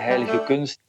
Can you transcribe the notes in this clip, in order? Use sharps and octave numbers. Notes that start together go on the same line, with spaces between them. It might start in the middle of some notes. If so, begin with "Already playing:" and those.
Already playing: D4 A4 D5 G5
G3
A3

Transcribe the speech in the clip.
heilige kunst,